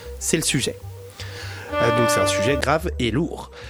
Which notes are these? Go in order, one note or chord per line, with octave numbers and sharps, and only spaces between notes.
D4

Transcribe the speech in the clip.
C'est le sujet. Euh, donc c'est un sujet grave et lourd.